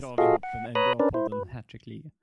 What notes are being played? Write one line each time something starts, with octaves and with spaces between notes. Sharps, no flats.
F4 F#4 G#4 A4 D#5 F5
F#5
B4 C#5 A#5 B5 D#6 F#6
C#4 D4 A#4 B4 D5
E4 C5
B4